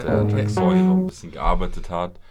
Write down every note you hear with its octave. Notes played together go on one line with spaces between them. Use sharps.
A#2
G#2
F#3